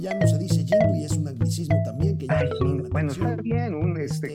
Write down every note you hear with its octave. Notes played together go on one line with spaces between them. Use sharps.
E5
A2 E3 D#5
A2 E3
D#5
G#2 E3 E5
G#2 E3
G#2 E3
G#2 E3 E5
F#2 D#3
D#3 D#5
F#2 B4
A4
F#2 D#3 F#4
F#2 D#3
G#2 D#3 E4
G#2 D#3
G#2 D#3
D#3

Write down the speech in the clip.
ya no se dice jingle y es un anglicismo también que ya Ay, le llamaron la bueno, atención. está bien, un, este, Este,